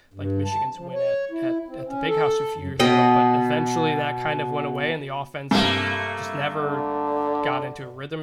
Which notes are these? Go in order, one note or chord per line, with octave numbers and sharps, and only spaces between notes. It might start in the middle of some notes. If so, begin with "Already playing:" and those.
G2
A5
F3
C#5
E4
C4
C#4
A4
F#2
B2 D#5 G5
G2 C3 G3 A3 A#3
D3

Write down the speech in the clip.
like Michigan's win at, at, at the Big House a few years ago. But eventually that kind of went away and the offense just never got into a rhythm.